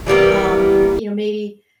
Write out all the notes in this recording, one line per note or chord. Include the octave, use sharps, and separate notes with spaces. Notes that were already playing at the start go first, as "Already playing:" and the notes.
E3 G3 A#3 B3